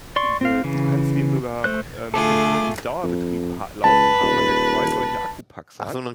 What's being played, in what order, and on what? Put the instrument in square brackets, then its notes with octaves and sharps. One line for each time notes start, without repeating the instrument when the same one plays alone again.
[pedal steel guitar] D5 C6 C#6
C4 F5
C#3 E3
A3 C5 F#6
[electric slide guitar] D3 A4 [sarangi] A3 [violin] F4 G#4 [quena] D6
[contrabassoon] F2
[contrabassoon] C#2 [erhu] B4 [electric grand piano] A5
[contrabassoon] D#1